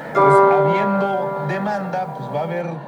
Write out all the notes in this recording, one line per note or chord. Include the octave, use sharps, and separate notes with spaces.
G3 G4 F5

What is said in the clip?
pues habiendo demanda, pues va a haber